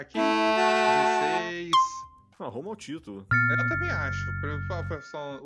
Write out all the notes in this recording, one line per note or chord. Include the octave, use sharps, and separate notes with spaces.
A3 E4
F#4 A5
C6
A#2 B3 F6 A6 C#7
F#1